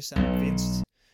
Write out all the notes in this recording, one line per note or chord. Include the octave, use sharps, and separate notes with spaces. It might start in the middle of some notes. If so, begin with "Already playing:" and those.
B1